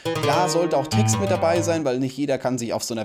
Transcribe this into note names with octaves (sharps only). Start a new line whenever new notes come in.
E3
D#3
D3
D#3
A2
G2
G#2
G2
G#2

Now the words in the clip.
Klar sollte auch Text mit dabei sein, weil nicht jeder kann sich auf so einer